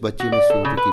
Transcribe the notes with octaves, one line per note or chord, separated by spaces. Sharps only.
F#4
D5
A4
C#3
B4